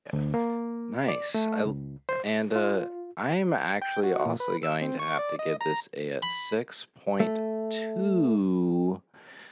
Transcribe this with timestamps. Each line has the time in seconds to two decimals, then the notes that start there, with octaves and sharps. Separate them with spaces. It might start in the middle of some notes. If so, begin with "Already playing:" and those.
0.13 D2
0.34 A#3
1.08 D5
1.34 A3
1.65 C#2
2.09 C5
2.56 F4
3.82 G5
4.03 F#4
4.25 A#2
4.40 B4
4.63 E6
4.82 C4
4.99 C#6
5.18 D5
5.39 D#5
5.61 A#5
6.22 B5
7.20 A3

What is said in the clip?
Yeah. Nice. I Yeah. and uh I'm actually also going to have to give this a 6.2